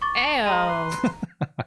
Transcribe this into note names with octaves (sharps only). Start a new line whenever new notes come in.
C#6 D6 A6
G#3 D#5 A#5 D#7
B4 C6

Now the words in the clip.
Ew.